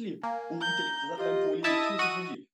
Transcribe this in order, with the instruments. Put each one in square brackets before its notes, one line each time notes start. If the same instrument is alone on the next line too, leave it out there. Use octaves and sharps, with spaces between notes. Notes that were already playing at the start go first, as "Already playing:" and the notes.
[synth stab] A#3 [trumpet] G#5
[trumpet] A#5 [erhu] G6
[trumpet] F4 [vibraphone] G4 [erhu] D#5
[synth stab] E4 E5 A5 [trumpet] D#5 [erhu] D#6 [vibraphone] E6
[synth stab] F#4 D#7